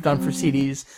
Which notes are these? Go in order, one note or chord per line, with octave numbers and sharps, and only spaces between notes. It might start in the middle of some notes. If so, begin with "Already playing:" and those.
F#3 C4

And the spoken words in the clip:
done for CDs.